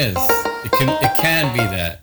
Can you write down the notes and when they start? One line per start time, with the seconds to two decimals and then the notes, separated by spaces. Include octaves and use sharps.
0.16 C4
0.29 A#4
0.45 A#4
0.73 C5
0.88 D#4
1.04 G5
1.19 G#4
1.43 F#3
1.59 F5